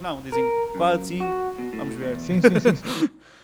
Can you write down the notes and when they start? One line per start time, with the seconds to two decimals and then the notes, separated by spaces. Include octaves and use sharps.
0.32 A#4
0.75 F#2
1.20 F#4
1.58 B2
1.73 A2
2.02 E2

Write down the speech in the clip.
Não, dizem 4, 5, vamos ver. Sim, sim, sim. sim.